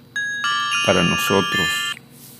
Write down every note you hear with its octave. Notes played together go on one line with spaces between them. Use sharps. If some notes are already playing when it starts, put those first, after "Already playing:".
G#6
D6 F6 G#6 A6 F#7
F6 D#7 F7
F7
F6
A6 C7 G7